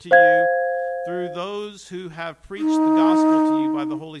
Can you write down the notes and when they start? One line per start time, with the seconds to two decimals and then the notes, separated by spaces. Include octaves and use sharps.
0.11 C5 F5 G#6
2.57 D#4